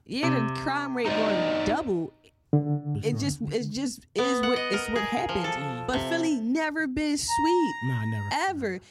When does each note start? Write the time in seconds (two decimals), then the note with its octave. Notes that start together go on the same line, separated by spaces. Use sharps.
0.23 C3
1.06 D2 G2 D#4 C5 D5 D#5
2.53 D3
4.18 B3
4.43 F#5
4.56 D#5
4.73 A#4
4.96 G#4
5.29 F3
5.44 A4
5.93 C3
7.29 A#5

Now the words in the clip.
yeah, the crime rate going double. It just it's just is what it's what happens. Mm-hmm. But Philly never been sweet nah, never ever.